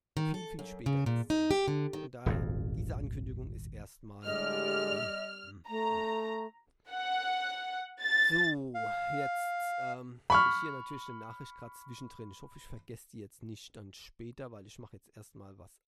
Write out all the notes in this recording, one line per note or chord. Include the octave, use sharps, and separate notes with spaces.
D#3
A4
F#2
C#3
A#2
D#4
G4
D3
D#3
D#1 G#1 F2
A2 D3 G3 G#3 D5 D#5 F6
A3 A#5
F#5
A6
F5
B5 C#6 F6